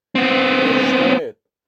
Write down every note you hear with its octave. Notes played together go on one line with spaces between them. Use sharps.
B3 C4